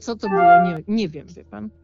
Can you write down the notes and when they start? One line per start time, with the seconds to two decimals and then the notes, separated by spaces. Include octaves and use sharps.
0.25 A5
0.31 G4
0.37 F5